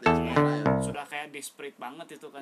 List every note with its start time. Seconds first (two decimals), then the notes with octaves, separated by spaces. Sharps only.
0.06 E2 A4
0.36 D3
0.66 C2